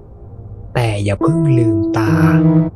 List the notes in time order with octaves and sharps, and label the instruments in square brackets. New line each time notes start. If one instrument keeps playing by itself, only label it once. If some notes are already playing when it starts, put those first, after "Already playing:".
[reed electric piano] E4
[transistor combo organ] D#3 E3